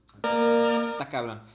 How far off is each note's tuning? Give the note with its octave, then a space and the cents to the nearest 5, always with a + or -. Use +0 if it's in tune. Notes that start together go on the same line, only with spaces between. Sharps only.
A#3 +0 A#4 -5 D5 +35